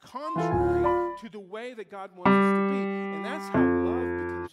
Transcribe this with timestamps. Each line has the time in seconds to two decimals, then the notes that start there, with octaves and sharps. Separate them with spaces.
0.23 C6
0.36 E3 F4 A4
0.51 D1 F4 G#5
0.84 D5 B5
2.25 G3
3.54 F2